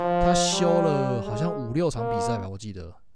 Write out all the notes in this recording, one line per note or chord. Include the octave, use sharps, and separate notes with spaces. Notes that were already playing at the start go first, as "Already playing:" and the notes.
Already playing: F3
G3
G#3
A#3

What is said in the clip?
他休了好像五六场比赛吧，我记得